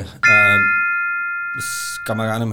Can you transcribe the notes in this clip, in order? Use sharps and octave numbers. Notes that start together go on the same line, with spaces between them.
F6 A6 C7 D#7